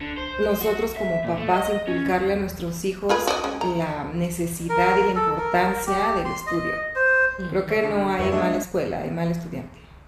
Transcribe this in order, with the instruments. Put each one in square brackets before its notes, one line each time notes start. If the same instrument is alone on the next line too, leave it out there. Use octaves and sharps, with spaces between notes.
[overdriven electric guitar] D3
C5
F#4
E5
A#2
A3
D#5
C#4
[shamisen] F4 G#4 B4
F#4 D5 D#5
G#3 C#4
A#5
[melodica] A#4
A4
A#4
G4
C6
D#5
C5
[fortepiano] C#5 E5
D3
[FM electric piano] F2 F3 [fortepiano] B4 C#5 E5
[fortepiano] G#3 D4 [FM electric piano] D#5 E5